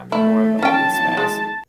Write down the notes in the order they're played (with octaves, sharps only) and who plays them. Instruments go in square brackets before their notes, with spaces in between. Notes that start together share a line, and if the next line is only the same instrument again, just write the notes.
[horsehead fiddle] A3 [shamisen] E4
[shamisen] C#4 G5 [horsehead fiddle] A5
[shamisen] G#3